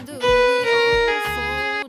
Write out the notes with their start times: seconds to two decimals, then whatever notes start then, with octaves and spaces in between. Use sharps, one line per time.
0.21 B4
0.64 A#4
1.08 G#4